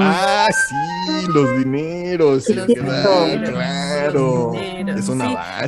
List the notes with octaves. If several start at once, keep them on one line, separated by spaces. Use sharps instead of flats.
C#5
A5
G6
G#5
A#5
D#4
D#6
C5
C#3
D#4
A3
F3
A4
D#3
E3
F4
G3
A5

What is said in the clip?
Ah, sí, los dineros, los claro. Es una base.